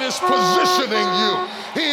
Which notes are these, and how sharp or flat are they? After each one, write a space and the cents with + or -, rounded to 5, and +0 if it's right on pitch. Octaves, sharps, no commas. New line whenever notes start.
F#4 -25
F#4 -25